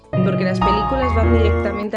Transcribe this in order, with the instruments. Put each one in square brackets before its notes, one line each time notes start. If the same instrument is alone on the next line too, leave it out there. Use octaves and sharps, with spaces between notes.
[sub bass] A#2 [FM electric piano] C#3 F#3 [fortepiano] D#5
[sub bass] A#1 [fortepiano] G#5 A#5 D#6
[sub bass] E2 [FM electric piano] C#6 C7
[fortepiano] A#2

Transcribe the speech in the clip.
porque las películas van directamente